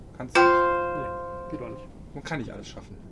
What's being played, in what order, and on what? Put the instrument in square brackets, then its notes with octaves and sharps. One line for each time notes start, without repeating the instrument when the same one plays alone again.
[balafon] F4 G5 [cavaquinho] C5 F5